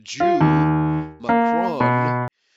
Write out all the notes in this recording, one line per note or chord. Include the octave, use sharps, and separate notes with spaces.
F4
D#2
A#3
B2